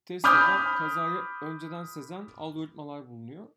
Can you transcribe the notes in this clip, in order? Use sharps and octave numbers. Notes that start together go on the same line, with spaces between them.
B5 D6 D#6 F6 G6